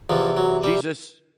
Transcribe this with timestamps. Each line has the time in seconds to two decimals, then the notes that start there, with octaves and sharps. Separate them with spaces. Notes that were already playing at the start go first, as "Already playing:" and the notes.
0.10 E2 C3 E3 F3
0.37 F#3
0.64 G3